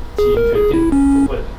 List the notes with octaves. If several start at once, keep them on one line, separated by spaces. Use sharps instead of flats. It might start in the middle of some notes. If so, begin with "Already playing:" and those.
G#4
A#4
G#4
E4
C#4